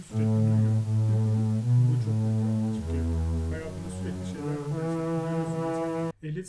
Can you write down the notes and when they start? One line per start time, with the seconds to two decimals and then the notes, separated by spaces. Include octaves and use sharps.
0.10 A2
0.89 A2
1.66 B2
2.04 A2
2.83 E2
3.60 F#2
4.38 D3
4.77 E3
5.55 E3